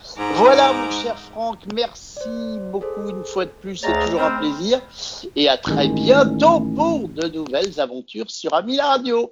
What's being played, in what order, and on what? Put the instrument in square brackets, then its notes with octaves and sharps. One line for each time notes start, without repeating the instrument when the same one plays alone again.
[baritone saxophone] G#2 [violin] A#5 D6
[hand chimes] C5 D5
G#4 A4 C5
[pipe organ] D2 A#5 A6 [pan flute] G#4 [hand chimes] C#5 D#5
[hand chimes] A3 B5 F6 [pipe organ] C4 [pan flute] C5
[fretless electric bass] A1 D#3 G#3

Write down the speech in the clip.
Voilà, mon cher Franck. Merci beaucoup une fois de plus. C'est toujours un plaisir. Et à très bientôt pour de nouvelles aventures sur Ami Radio.